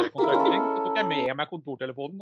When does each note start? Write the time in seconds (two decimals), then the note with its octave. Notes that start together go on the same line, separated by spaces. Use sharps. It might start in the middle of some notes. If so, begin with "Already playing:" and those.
0.18 A#3
0.23 E4
0.29 G#3
0.34 C#4
0.40 A4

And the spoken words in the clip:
så tok jeg med meg kontortelefonen.